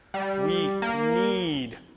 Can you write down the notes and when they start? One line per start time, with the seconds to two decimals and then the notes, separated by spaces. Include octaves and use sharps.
0.14 G3
0.82 A#3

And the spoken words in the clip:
We need